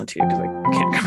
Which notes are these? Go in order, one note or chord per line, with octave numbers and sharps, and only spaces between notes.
F2 G5
C3 G3 C4 B5
C6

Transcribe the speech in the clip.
it to you because I can't come